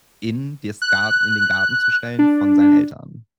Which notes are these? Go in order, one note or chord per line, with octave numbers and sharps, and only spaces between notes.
F#6
D4